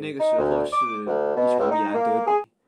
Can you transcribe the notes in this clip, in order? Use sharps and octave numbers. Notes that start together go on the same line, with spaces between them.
D#4
D2
D6
D2
B2
C#2
D#4
A#3
G#4